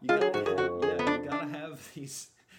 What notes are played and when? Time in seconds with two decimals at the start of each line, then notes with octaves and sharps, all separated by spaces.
0.09 G#3 F4
0.21 F#3 G#4
0.34 G#2 F#4
0.46 F#2 G#4
0.58 F2 F#4
0.82 G#4
0.99 B3
1.07 D4
1.32 D4